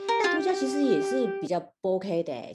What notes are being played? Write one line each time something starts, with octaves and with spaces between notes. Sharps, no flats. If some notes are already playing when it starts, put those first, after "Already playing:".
Already playing: G4
A#4
F4
G4